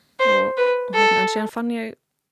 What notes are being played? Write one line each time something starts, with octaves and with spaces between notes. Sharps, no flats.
C5
B4
A4